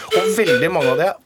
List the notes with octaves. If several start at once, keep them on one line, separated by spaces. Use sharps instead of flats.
A4
B4
B4